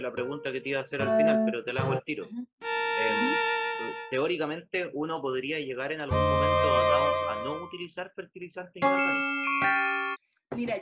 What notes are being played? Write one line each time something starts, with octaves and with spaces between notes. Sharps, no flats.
A#4
A3 F#4
C3 D#3 F3
A#4 A5
F2 D3 A3 C5 D#5 C6 D6
C#4 D6 C7
F6 C#7 E7
C#6 D7 D#7
G4 F6 A6